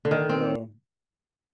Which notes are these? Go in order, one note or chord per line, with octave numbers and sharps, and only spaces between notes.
D3
D#3
C4